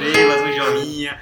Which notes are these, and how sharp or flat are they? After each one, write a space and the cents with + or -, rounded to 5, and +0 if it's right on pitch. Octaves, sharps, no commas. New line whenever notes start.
G#4 +35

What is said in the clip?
estrelas, um joinha.